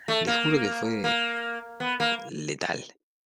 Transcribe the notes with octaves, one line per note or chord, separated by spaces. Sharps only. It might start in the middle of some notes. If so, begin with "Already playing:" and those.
A3
A#3
A#3
B3
A#3